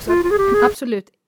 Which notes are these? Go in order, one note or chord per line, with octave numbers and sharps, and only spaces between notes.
F4
F4
G#4
G4
G#4